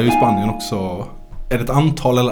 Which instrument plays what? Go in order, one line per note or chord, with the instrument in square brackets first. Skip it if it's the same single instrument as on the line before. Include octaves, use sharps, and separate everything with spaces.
[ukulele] D#4 F4 F5 G#5